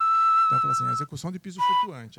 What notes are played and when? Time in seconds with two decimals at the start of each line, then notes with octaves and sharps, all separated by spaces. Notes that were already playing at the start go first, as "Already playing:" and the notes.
Already playing: E6
1.59 B5